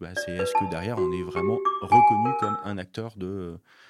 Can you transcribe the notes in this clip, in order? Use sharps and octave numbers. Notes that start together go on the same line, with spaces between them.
D5
B4
A5
F#4
G4
D6
G#5
A#4
E6